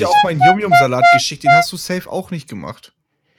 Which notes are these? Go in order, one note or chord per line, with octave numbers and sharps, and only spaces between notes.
G#5
F#5
F5
F5
F5